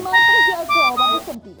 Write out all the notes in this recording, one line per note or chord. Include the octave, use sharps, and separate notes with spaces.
A#5
D6
D#6